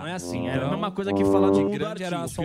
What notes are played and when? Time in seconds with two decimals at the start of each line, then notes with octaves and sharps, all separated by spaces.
0.16 F2
1.06 G2